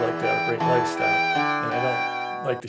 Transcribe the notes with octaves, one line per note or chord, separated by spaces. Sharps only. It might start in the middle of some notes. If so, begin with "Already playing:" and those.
Already playing: E2 E3
G5
E2 E3 A5
G5
D3
B2 G5